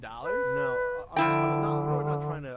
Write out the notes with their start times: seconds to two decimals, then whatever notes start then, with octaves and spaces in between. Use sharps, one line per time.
0.24 B4
1.16 D3 F3 E4 G5